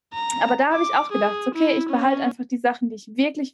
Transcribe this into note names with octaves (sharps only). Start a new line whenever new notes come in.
A#5
D6
G#4
E4
C#4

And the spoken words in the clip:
aber da habe ich auch gedacht, okay, ich behalte einfach die Sachen, die ich wirklich,